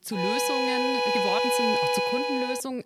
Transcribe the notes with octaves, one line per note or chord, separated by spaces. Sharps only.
B4 G#5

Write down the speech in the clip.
zu Lösungen geworden sind, auch zu Kundenlösungen.